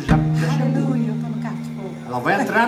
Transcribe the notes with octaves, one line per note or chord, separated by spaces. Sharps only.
D#3 A#3